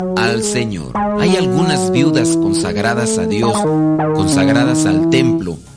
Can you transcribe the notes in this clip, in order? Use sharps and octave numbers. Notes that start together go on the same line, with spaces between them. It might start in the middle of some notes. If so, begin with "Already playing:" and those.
Already playing: F#3
G#3
A3
G#3
G#3
F#3
E3
D#3
E3
G#3
A3
G#3
G#3
G#3
D#3
D#3
C#3
D#3
E3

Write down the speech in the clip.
al Señor. Hay algunas viudas consagradas a Dios, consagradas al templo,